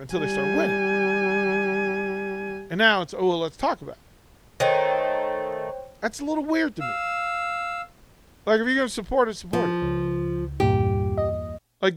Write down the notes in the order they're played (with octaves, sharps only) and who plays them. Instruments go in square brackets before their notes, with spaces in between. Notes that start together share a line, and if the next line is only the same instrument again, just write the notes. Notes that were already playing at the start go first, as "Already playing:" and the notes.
[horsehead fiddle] G3 G#5
[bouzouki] D#3 A3 [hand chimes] C5 C#5 G5
[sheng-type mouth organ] F5 E6
[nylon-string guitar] F3
[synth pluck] C#2
[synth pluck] E2 G2 A#2 [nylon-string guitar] G4
[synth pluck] D#5